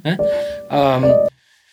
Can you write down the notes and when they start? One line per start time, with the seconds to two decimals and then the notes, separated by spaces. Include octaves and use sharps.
0.19 D5
1.03 D5
1.09 D#5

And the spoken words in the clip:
Hè. Um,